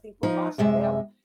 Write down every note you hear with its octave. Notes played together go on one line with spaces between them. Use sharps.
F3 D#4
F#2 C3 G#3 E5